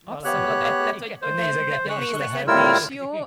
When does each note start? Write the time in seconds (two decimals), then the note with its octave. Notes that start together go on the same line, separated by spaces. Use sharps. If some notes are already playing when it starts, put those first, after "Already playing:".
0.25 B3 G4 C#5 F#6
1.22 C5
1.89 C#6 F#6
2.47 A2 G3 E4 F4 A#4 E6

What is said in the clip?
Abszolút. Tehát, hogy, de, de, nézegetni, de, is, nézegetni is jó.